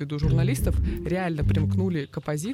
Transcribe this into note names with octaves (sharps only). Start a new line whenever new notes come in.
C3
C#2 F#2
F#3 F4
G2